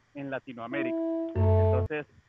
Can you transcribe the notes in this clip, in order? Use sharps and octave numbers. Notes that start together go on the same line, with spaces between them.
E4
F#2 A3